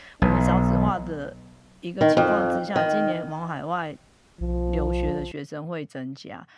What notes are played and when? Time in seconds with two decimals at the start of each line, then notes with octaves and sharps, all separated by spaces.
0.22 B1
2.01 D#3
2.17 F2
2.76 D#3
4.41 B1 F3